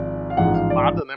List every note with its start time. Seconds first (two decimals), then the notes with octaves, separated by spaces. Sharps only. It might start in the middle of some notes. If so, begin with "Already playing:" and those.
Already playing: G#1 G#2 F3 D5
0.30 F5
0.37 A1 G#2 F3 F#5
0.54 F5
0.70 D5